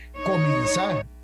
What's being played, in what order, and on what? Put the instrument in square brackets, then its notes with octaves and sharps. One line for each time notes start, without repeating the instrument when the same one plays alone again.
[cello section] D#4 C#5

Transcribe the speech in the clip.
comenzar